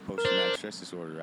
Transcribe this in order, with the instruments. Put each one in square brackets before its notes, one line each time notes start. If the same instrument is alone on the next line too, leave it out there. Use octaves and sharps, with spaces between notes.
[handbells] A#4
[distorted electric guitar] D4 [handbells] C5